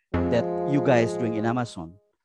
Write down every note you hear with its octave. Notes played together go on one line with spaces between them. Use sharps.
F2 F3 G#3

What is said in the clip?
that you guys doing in Amazon